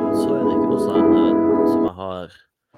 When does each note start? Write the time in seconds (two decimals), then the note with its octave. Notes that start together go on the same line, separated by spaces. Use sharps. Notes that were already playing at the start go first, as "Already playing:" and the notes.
Already playing: G#3 B3 E4 G#4
0.14 G#3
0.41 B3 E4 G#4
0.68 G#3
0.95 B3 E4 G#4
1.22 G#3
1.49 B3 E4 G#4